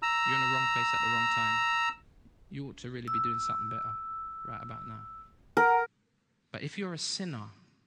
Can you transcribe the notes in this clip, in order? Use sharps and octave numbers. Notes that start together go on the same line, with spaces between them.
A#5 E6
E6
A#4 F#5 A#5